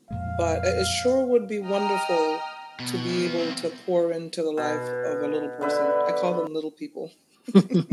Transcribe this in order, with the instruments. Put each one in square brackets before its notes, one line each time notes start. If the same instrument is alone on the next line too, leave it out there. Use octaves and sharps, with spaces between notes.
[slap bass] F2 A#2 G#3 [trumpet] F5
[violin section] D#5 G5 A#5 D#6 F6
[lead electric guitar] B2
B3 E4
C2 C4
[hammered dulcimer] B2
D3 B4 E5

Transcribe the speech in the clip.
but it it sure would be wonderful to be able to pour into the life of a little person. I call them little people.